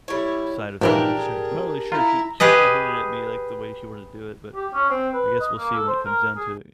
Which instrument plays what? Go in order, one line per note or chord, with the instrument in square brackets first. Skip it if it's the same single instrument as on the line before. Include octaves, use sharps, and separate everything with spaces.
[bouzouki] G3 C#5 [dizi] E4
[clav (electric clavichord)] A#1 A#2 E3 [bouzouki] D4 G4 A#4 [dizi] D#4
[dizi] G#4
[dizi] E4 [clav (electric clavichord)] F4 [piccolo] A#5
[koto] G4 G#4 B4 D#5
[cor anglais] G4
C#4
C4
B4
D#5
A#3
A4
C5
A#4
G#4